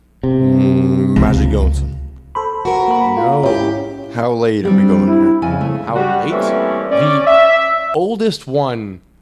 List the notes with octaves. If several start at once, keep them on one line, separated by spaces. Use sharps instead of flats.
C3
C#2
A4 C5 B5
F#4 A#4
A#3 B5
F4
G#2 C#4 E4 G4
G3 C4 D4
E4
F2 C#3 G#5
A3
G3 F#4
E3 G3 A3 A#3 C4 C#4
C#4 D5
E5